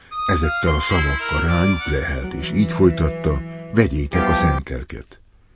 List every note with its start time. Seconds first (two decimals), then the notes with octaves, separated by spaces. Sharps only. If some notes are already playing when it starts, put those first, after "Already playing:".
0.12 D#6
0.42 F5
0.67 C6
0.90 E4
1.20 A#4
1.48 D5
1.80 F#5
2.24 E3 F#3
4.13 F3 G3 B3 E4 G4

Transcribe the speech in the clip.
Ezekkel a szavakkal rájuk lehelt, és így folytatta, vegyétek a szentelket.